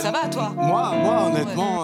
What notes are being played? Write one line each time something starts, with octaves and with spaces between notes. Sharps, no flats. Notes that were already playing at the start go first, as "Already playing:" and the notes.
Already playing: E4
D3 F#3 A#3
F4
A#2 F3 A3 C4 E4 F4
F#3 A3